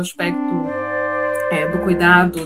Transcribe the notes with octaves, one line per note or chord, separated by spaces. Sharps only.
C4 D4
G#2 C5 D5
C#2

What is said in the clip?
aspecto é, do cuidado